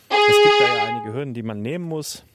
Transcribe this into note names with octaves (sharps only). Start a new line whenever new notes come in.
G#4